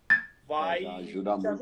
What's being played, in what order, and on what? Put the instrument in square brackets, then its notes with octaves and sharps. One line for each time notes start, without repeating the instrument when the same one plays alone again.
[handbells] G#6 A6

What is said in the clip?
vai É, ajuda te muito.